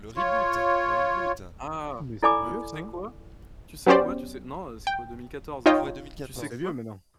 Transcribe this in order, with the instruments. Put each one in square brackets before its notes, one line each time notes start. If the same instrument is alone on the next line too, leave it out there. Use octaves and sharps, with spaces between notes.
[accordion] F4 C#5
[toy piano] E4 A4 D5 G#5 B5 D6
[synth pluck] F#3 B3 C#4 G4 C5 D5
G5
D#4 F4 C#5 D#5 G5